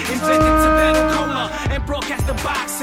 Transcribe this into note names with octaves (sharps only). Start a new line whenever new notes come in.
D#4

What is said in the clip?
Invented to battle cola and broadcast the box.